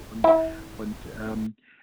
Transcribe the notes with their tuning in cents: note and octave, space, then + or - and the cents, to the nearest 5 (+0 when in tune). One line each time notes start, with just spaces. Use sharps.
E4 -25